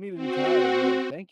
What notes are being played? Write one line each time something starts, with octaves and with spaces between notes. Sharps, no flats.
C4 F#4